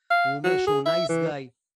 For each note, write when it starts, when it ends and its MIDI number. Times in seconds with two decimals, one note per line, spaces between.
0.10 0.34 77
0.44 0.67 66
0.67 0.80 68
0.86 1.05 76
1.09 1.29 52